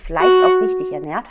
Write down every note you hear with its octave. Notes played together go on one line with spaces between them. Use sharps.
F#4